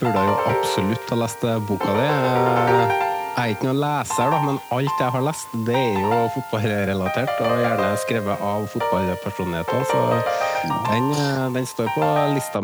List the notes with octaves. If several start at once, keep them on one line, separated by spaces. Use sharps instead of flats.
F5 A5
A5 C6
A#4 D5
A4 C5
G4 A#4
A4 C5
A#4 D5
A4 C5
A4 C5
G4 A#4
F4 A4
F4 A4
G4 A#4
A#5
F5 A5
G5 A#5
F5 A5
A5 C6
A5 C6
G5 A#5
A5 C6
G5 A#5
A5
A#5
F5 A5
D#5 G5
D5 F5
D5
C5 D#5
D5 F5
C5 D#5
A#4 D5
A4 C5
C5
A#4 D5
C5 D#5
D5 F5
D#5 G5
G5 A#5
A#5 D6
A5 C6
G5 A#5
F5 A5
D#5 G5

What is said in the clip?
burde jo absolutt ha lest boka di. Jeg er ikke noen leser, da, men alt jeg har lest, det er jo fotballrelatert, og gjerne skrevet av fotballpersonligheter. Så ja. den, den, står på lista